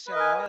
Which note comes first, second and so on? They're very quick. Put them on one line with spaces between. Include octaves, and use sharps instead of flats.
B4 D#5 A#4 G#5